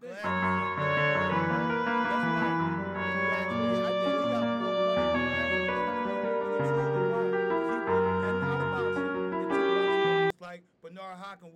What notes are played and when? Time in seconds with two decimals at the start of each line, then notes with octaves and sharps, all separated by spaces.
0.23 F#2 C#5
0.42 F#2
0.60 F#2
0.77 D3 C#5
0.97 D3
1.15 F#2
1.32 E3 B4
1.50 A#3
1.69 A#4
1.86 A#3
2.05 A#3
2.23 E3
2.42 E3
2.59 F#2
2.78 G3
2.95 F#2 C#5
3.14 G3
3.32 F#2
3.50 A#2 D5
3.69 F#3
3.87 F#3
4.05 C#4
4.23 A#2
4.42 A#3
4.60 F#3 D5
4.77 F#3
4.96 E2
5.14 B2 C#5
5.33 E2
5.50 F#3
5.68 D4 B4
5.87 A#3
6.05 G3
6.23 G3 A#4
6.41 D4
6.59 C#3
6.77 G4
6.95 F#3
7.15 F#3
7.33 G4
7.50 E4
7.69 G4
7.87 F#2 A#4
8.06 F#2
8.23 F#2
8.42 C#3
8.60 F#2
8.78 F#3
8.96 C#4
9.14 F#3
9.32 E4
9.50 C#4 G4
9.69 F#3
9.87 E4
10.04 E3